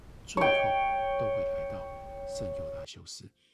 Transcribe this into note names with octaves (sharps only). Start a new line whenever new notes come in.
C#5 G5